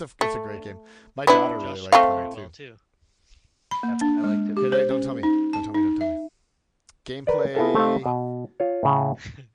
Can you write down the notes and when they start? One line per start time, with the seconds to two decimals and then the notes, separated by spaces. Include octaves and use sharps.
0.21 A3
1.27 B3 D4 E4
1.92 A3 C4 F5
3.71 B5
3.83 A#3
4.01 D4
4.24 G#3
4.57 G4
4.72 C5
4.90 C#4
5.23 D#4
5.53 A5
5.74 D#4
6.01 E5
7.27 A#4 B4 D5
7.56 B3 E4 F4 G#4 A4
7.75 A3 C4 D#4 F5
8.06 B2
8.60 F4 C#5
8.83 A2 C#3